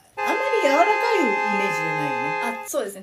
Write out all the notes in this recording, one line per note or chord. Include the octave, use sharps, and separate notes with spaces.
G#4 C5 G#5 A5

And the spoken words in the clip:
あんまり柔らかいイメージじゃないよね。あそうですね。